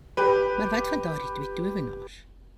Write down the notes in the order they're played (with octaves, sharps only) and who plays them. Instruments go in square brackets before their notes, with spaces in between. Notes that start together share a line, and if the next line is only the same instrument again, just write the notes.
[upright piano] G4 B4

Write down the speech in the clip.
Maar wat van daardie twee towenaars?